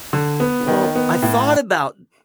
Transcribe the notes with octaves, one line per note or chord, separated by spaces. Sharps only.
D3
B3
D#3
B3
A2